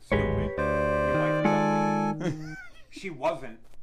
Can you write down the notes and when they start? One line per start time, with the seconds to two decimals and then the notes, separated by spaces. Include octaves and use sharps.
0.12 D1 G#1 G#3 G4 B4 C#5
0.58 D2 C5 D5
1.14 D#3
1.45 G#3 F4 A4 F#5 G#5